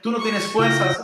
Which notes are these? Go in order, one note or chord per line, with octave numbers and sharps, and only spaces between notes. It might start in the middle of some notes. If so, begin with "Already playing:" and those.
C#6
C#3 E4 F4 G5 A#6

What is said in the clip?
Tú no tienes fuerzas.